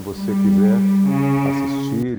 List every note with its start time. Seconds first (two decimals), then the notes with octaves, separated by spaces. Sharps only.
0.14 G3
1.09 C#3